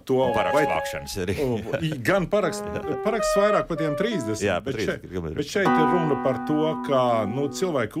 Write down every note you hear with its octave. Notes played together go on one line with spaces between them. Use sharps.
C#5 G#5
G#3
G4
D#5
D5
E4
B3 F#4 G5 B5